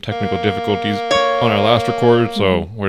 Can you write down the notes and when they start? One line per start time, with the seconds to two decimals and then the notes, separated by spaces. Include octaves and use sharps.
0.11 A#3
1.11 C#5